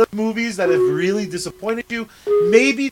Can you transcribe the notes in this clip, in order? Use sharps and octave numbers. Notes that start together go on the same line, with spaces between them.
F#4
G#4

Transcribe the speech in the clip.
of movies that have really disappointed you. Maybe